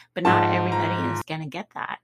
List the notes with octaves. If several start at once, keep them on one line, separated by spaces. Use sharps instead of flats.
G#2 F3 A5
A#5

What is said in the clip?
But not everybody is going to get that.